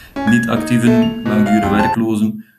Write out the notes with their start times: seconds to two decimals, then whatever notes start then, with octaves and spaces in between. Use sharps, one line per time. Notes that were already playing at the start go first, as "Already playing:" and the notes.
0.16 C#4
0.27 G#6
0.56 D#4
0.87 A3
1.02 F7
1.26 B2
1.46 F5
1.63 F2
1.79 A5